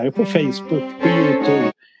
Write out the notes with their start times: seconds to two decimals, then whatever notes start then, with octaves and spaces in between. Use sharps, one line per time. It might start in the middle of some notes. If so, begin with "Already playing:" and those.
0.15 G3
0.66 C4
1.01 C4 C#4 A4 C5 C#5
1.37 G#3 D#4 F#4 C#5